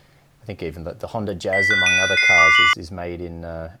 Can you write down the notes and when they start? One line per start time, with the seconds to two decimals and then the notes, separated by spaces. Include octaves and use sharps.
1.53 B6
1.71 F#6
1.86 D#7
2.03 F#6
2.17 C7
2.38 D6
2.55 F#7